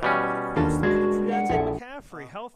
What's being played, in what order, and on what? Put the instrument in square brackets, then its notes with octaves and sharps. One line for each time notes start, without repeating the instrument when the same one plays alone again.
[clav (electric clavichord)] B2 G3 C#4
[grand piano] D#2 [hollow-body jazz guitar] A#3 F4 A4 [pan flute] D4
[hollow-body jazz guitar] G#3 A#3 D4 [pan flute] F#4 [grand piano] G#6
[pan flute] F#5
[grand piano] A#1 A4 [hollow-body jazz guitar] F3 E4